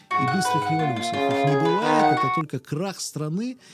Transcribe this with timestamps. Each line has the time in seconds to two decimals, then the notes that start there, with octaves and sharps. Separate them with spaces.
0.11 G#2 F#4
0.28 F#5
0.45 G#2 B4
0.62 F#5
0.79 A#2 F4
0.96 F4
1.13 C#3 F4
1.31 F4
1.47 G#4
1.65 B4
1.82 D#3 B4
1.99 F#5
2.17 F#4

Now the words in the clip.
и быстрых революциях. Их не бывает, это только крах страны